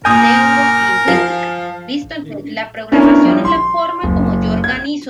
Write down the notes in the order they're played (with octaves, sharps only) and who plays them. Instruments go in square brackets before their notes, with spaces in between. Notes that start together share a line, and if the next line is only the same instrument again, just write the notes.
[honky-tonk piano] A#2 D#6 G6 [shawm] A#4 [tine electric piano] G#5
[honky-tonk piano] F3 F5
[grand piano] B3 C#4 D4 E4 A#4
F3 G3 E4
C6
F#1
G#6